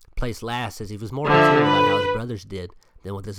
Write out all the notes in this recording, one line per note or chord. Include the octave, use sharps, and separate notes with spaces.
D3 F3 E5
B4